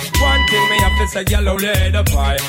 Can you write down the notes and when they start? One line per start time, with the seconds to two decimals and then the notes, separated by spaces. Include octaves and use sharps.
0.15 B5